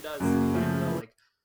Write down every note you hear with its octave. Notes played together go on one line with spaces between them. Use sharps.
F#2 C#3 F#3 A#3
C#3 F3 A3
E3